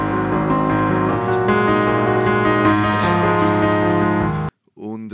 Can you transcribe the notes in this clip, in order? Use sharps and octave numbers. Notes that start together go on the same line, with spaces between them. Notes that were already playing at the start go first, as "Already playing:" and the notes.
Already playing: G#1 G#2 C4
F#3
G#1
C4
G#2
F#3
A#2
F#4
G#3
D#4
A#2
F#4
G#3
D#4
G#2
D#4
F3
G#3
G#2
D#4
F3
G#3
D#2